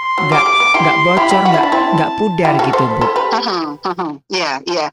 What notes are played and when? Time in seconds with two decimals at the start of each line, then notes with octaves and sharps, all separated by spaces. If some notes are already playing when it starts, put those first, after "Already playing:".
Already playing: C6
0.18 F#3
0.32 G3 D6
0.46 A3
0.60 B3
0.74 E4 G4 C6
1.17 E4 G4 B5
1.31 E4 G4
1.45 F#4
1.54 E4
1.59 D4 A5
1.72 C4 E4
2.44 E4 G4 A5
2.59 F#4 A4
2.73 A4 C5
2.87 B5
3.01 A4 C5
3.16 G4 B4